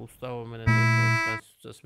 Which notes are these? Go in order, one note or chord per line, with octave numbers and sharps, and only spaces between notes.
A#2 A3 E4